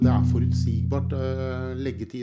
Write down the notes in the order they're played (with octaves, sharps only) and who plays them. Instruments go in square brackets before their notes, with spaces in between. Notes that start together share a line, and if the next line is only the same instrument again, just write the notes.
[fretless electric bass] F2 B2 B3